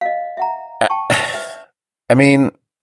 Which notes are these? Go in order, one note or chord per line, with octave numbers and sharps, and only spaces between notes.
D#5 F5
E5 F#5 A#5
G5 A5 C#6
B4 E5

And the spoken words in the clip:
Uh, I mean,